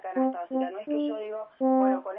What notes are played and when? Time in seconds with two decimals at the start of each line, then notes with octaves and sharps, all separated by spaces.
0.16 C4
0.52 C4
0.88 D4
1.61 C4